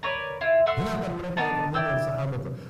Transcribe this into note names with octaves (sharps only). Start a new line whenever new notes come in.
A#4 B4 C#5 D5
E4 F4
A3 E5 F#5 C6
B3 D4 D#4 A5
E4 D5 G5 E6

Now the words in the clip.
Hinakan mereka yang menghina sahabat